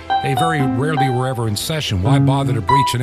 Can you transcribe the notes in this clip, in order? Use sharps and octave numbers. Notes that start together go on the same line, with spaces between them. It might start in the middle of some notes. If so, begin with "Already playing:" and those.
G5
F#5
C4
G5
C#3
B5